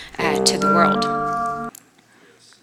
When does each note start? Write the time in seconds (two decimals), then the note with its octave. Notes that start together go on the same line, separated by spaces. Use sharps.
0.19 C2
0.58 D3 G3
0.94 A#3